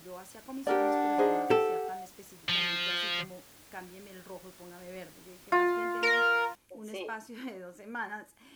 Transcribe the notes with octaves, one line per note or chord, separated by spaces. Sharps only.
D4 G4 A#4 D5 F#5
D#4 G#4 C5
G4 A4
F3
F4
A#4